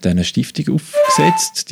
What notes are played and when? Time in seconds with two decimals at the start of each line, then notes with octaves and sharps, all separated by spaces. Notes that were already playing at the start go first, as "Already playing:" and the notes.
0.94 D5
1.04 C6
1.14 A5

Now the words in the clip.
eine Stiftung aufgesetzt,